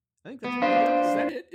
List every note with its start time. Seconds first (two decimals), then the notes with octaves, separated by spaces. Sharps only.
0.44 B3
0.62 D4 C5 F5